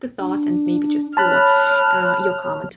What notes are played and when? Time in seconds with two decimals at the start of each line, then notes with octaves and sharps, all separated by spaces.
0.19 D4
1.17 C#5 A5 B5 F6 F#6